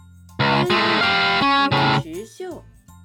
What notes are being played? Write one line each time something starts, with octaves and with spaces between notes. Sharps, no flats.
C#2
G#3 A3
G4 F5
C#4
A2 C#3